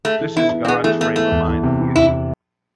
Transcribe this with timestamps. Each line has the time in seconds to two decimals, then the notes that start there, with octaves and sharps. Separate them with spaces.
0.05 A3 G#4
0.21 E3
0.36 B3 E4
0.52 E4
0.65 C4
0.68 B3 G#4
0.84 E3 A3
1.00 A3 B3
1.16 A3 E4
1.31 E2
1.48 E2
1.63 C3
1.80 E3
1.96 E2 E4